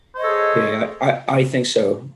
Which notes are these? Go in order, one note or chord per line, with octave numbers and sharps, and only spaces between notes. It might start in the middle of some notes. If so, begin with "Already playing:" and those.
G#4 A4 C5 C#5 D#5